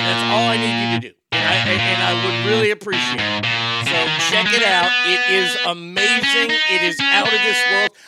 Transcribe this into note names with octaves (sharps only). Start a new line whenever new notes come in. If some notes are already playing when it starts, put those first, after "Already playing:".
Already playing: A#2
A#2
G#2
A#2
G#2
A#2
B2
G#2
A#2
C#3
B2
D#3
E3
F#3
G#3
A#3
B3
B3
B3
C#4
D#4
C#4
B3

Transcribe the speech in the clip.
That's all I need you to do, and I and I would really appreciate it. So check it out. It is amazing. It is out of this world.